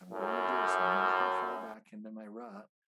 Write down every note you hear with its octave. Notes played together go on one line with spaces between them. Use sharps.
F#2 A2